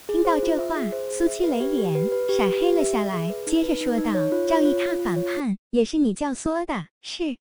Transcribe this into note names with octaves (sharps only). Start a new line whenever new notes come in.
G#4
C5
F4
E5
G#4
C5
G#4
E5
B4
G4
G4
B4
B4
G4
B4
G4
E5
E5
G#4
B4
D#4
B4
D#4
D#4
C#5
F4
C#5
F4
F4
F4
C#5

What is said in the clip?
听到这话，苏七磊脸闪黑了下来，接着说道：“赵毅踏反叛，也是你教唆的。”是。